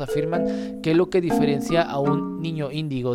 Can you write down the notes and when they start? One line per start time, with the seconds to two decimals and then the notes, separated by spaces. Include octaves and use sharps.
0.08 A4 B4
0.34 G#3 C4 B4 E5
1.30 A3 B3 C#4 A#4 F5
1.69 F4
2.04 F#3 C#4 G#4 A#5 D6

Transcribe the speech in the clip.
afirman que lo que diferencia a un niño índigo